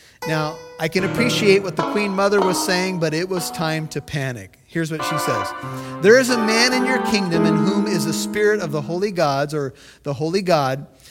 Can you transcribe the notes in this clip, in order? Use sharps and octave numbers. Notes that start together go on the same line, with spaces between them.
B4 A5
A#2 D#3 F#3 D4
A4 B4 D#5
C#4 E4
C#3 D#4
B3
D4 F4 C5 D5 F#5 B5
C3
D4 F#4 G4 A4 D#5
G3 A3 B3 G4
G#3 A3 D#4 E4 G#4 A#4